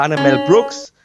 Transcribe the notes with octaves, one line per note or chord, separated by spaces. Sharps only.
C#4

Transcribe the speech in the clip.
anderem Mel Brooks,